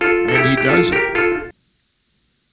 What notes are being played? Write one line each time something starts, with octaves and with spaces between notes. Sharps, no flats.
F4 A4
A4
E4 G4
G4
F4 A4
G4 A#4
F4 A4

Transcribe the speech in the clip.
and he does it.